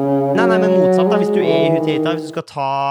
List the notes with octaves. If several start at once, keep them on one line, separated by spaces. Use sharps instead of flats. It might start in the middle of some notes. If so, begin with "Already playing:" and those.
Already playing: C#3
F#3
G#3
E3
D#3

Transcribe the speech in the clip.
Nei, nei, men motsatt, da. Hvis du er i Hutiata, hvis du skal ta